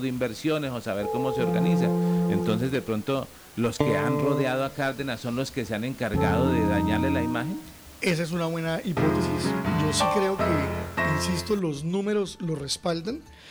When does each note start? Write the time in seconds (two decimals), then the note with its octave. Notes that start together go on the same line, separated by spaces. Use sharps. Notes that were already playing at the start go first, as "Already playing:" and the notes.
1.01 A4 B4 G#5
1.40 F3
3.81 D3
6.14 F2 C#3 C4 A4
6.44 D#4
8.97 F2 C3 D#3 F3 G#3
9.43 C#3 F#3 G#3 C#4
9.64 D2 G2
10.00 C5 D5 G5 A5 C#6 D6
10.38 F1 F2 G#3 D#5 E5 E6
10.97 F2 C5 E5 C#6 A#6 E7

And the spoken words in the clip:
de inversiones o saber cómo se organizan. Entonces, de pronto, los que han rodeado a Cárdenas son los que se han encargado de dañarle la imagen. Esa es una buena hipótesis. Yo sí creo que, insisto, los números lo respaldan.